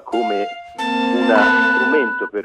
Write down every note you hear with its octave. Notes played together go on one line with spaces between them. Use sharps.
F5
A#3 C4 A5
B5 F#6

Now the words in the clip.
come un strumento per